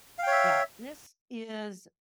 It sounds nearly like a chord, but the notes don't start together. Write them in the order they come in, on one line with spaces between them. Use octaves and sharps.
F5 G5 C#5 E5